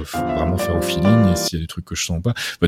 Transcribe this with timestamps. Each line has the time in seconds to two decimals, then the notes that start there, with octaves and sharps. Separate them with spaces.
0.14 E2 D3 F3 F5
0.29 E5
0.44 G2 F3 A#3 F4
0.59 D5
0.74 G2 F3 C4 F4
1.05 E3 G3 A#3 F4 D5